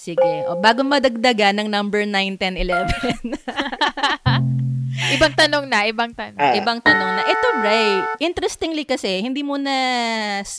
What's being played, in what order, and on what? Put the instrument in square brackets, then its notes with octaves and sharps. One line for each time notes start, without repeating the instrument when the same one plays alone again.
[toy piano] C5 G#5
[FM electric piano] F5
[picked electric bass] C3 A3 A#3 C4
[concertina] A4 F#5 [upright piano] A#6